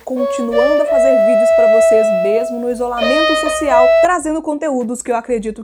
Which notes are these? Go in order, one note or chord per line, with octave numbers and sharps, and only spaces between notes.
C#5
D5
E5
D#5
E5